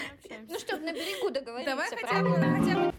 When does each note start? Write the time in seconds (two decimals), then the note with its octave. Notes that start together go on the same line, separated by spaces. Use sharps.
2.11 F3 G4
2.26 E3
2.42 B2 A#3 D4
2.59 A2 C#3 F3
2.75 D#4 F4 G4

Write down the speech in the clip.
общаемся. Ну, чтобы на берегу договориться, Давай хотя бы, хотя бы